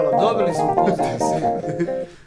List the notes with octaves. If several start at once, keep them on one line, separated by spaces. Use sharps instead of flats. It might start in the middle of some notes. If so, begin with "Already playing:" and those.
Already playing: C5 D#5
D#3 A#3
G2
C5
A#4
D#3 A#3 G#4
G4
D#2 F4
D#3 A#3 C#4 F4
D#2 D#4
D#3 A#3 C#4 F4
G#2 F4
G3 C4